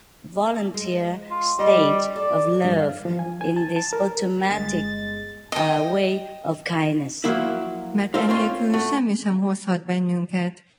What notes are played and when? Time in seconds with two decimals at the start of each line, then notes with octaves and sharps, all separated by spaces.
0.74 G#3
1.31 F4
1.59 G3 D#5
2.16 A4 D5
2.65 G2
2.80 F5
3.05 F3
3.19 G#5
3.41 G#5
3.56 A5
3.76 A5
3.93 A#4
4.50 G1 G#3 A6
5.52 D#5 G5
7.24 F3 F#3 A#3 E4
8.14 F4 A#4 C5 D5 E5
8.29 C4 C#4 F4
8.74 A3 F#4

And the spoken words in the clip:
volunteer state of love in this automatic uh, way of kindness. Mert enélkül semmi sem hozhat bennünket